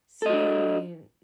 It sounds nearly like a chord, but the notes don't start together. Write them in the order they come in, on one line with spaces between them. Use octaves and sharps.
A4 D#5 F#4 D4